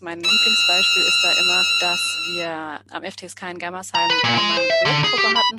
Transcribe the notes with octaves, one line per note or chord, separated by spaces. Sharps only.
E6 F6
A#5
B4
A#2
G#3
C5
E5
D3
G#4
G4
B5